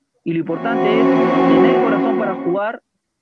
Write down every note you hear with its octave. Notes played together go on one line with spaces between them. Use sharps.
E3 F3 A#3 C4 C#4 F#4